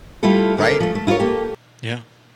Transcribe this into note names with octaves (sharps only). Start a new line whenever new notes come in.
G3 A3 E4 F4 A4
D2 D3 A4 A#4
F3 A3
A3
E4 F4 A4 A#4 C#5
A#3 G4 A4